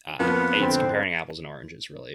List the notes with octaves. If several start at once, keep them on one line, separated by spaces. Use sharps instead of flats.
F2 F3 A#3 B3
F2 D3 C4 G5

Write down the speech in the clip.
Uh, it's comparing apples and oranges, really.